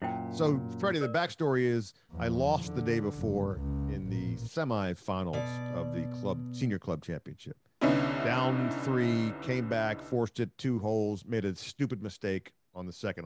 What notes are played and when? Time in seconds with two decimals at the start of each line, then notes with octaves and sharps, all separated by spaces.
0.02 F#2 A#2 E4 C5 G5
1.01 A#4 D5
2.11 E2 F3
2.65 D3
3.17 F#1
3.52 C#2
4.04 A1 A#2
5.33 B2 D5
7.81 C2 D3 B3 C#4 D#4 E4